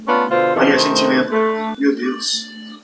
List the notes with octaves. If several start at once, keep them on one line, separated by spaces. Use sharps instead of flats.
B3 C#4 D4 F4
B2 D3 F4 C5
E2 C3 D#3 F3
C3 D#3 A3 C5
A3